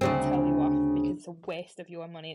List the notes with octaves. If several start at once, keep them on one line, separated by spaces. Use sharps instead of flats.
D2 C#3 C4